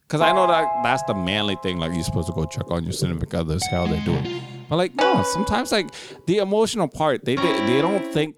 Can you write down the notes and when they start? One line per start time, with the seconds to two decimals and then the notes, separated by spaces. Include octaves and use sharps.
0.21 C5 E5 G#5 C6
3.62 F#5
3.85 G#3
4.08 C2
4.25 F4
4.99 C#4 B4
7.37 C4 C#4 E4 A#5